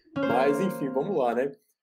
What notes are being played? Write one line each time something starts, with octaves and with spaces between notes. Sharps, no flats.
C#4
C5
A#3